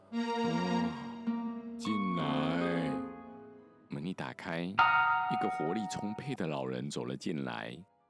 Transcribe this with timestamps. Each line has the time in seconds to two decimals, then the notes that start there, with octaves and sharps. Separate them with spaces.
0.11 A#3 A#5
1.27 A#3
1.85 C#6
2.19 F2
2.61 G#4
4.79 F#5 A#5 D#6 F6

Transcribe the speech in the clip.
：“哦，进来。”门一打开，一个活力充沛的老人走了进来，